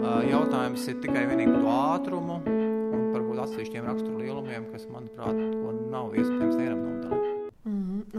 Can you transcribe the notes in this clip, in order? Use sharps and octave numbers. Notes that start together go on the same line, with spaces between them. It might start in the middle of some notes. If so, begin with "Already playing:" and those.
Already playing: A3 B3
B3
C#4
B3
C#4
E4
B3
C#4
A3
A3
A3
A3
B3
E4
G#4